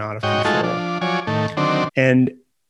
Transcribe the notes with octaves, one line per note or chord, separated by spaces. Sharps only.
G#2 F#4 C#5 D#5 G5
G#3 A3 D#4 F4 F#4 A4
F3 D4
F3 F#3 C#5 D5 G#5
A2 D#3 A3
D3 D#3 F#3 C4 D4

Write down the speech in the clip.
out of control. And